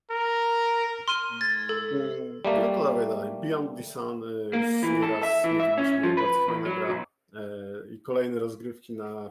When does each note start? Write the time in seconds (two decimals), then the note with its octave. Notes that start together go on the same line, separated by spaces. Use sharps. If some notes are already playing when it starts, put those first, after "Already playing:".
0.11 A#4
1.08 C6 F6 D#7
1.41 G#6 A6
1.69 A4
2.45 G3 A3 A#3
4.53 A#3
4.83 E3
5.02 A4
5.23 E5
5.44 E3
5.60 E5
5.78 C#4
6.03 F3
6.17 B4
6.48 E2
6.65 F#3
6.89 B1